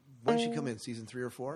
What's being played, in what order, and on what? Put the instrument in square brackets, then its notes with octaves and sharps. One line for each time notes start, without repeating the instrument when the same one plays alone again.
[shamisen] A#3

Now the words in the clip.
when she come in, season three or four?